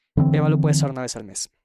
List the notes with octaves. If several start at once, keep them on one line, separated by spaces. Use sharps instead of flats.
D3 E3 A3 C4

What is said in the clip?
Eva lo puedes usar una vez al mes.